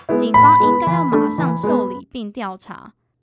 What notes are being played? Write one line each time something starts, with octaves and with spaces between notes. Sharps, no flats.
G#3 B3 E4
A2 B5
G#3 B3
E3
A3 D4 A4
E3
G#3 B3